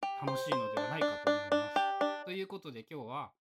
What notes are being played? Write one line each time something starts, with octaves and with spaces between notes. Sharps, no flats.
G4
C5
C5
D4
D4
D4
D4
G4
D4